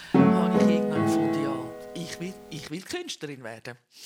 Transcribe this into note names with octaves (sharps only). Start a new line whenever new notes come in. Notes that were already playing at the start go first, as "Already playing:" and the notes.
F#3 A3
G#3 B3
A2 E3